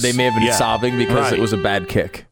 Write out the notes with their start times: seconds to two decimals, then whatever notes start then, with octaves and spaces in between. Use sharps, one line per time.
0.18 A5
0.87 G4